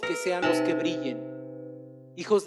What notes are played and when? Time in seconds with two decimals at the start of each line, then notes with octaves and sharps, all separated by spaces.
0.03 A#4 B4
0.42 C3 D#4 B4 A5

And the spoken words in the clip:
que sean los que brillen. Hijos